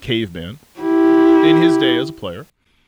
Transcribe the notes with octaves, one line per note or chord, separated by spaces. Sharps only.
E4 G4